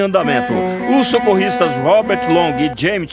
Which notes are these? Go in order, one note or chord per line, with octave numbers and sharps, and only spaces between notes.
B3
F#3
B3
B3
B3
B3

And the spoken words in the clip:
andamento. Os socorristas Robert Long e James